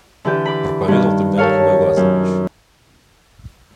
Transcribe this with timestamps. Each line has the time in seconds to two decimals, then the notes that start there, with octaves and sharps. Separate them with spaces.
0.25 D3 E3 G4 G6
0.46 B5 D6
0.88 G2 D#3
1.38 G4 A4 A#4 C#5 F5
1.97 F#2